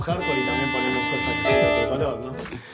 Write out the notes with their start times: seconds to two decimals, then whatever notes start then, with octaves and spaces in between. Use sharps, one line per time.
0.19 D4
1.45 G#4 D5 E5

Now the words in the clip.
hardcore y también ponemos cosas que son de otro color, ¿no?